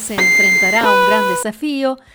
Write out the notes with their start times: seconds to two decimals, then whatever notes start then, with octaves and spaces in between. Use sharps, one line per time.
0.18 C7
0.84 B4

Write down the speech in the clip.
se enfrentará a un gran desafío